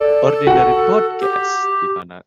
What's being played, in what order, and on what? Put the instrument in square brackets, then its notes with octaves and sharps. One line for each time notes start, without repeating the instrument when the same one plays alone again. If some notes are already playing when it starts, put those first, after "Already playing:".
Already playing: [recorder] A4 [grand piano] D5
[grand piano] F#4 F#5
[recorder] G4